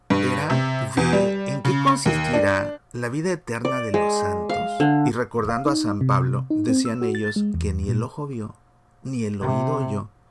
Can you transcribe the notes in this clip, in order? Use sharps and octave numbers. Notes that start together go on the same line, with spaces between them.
G2
C3
E2
G3
C#3
D#2
D4
D5
G#3
F5
D3
F5
D#4
C3
D#4
C4
E6
F#4
A6
G#3
E2
A#2
C3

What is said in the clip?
era de en qué consistirá la vida eterna de los santos. Y recordando a San Pablo, decían ellos que ni el ojo vio, ni el oído oyó,